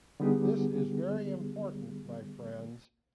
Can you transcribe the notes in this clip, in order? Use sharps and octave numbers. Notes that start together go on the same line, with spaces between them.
D3 G3 B3 D#4 G4 G#4